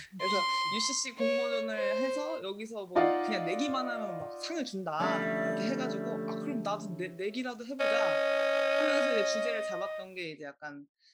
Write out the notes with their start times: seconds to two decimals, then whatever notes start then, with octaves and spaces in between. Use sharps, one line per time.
0.21 C6
1.18 C#5
1.75 C5
2.95 D#4 F4 D5 D#5 F5 F#5
5.00 D3 F3 G3 A3 C#4 C#5 E5 B5
7.80 C#4 D#5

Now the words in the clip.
그래서 UCC 공모전을 해서 여기서 뭐 그냥 내기만 하면 막 상을 준다. 막 이렇게 해가지고 아, 그럼 나도 내, 내기라도 해보자. 하면서 이제 주제를 잡았던 게 이제 약간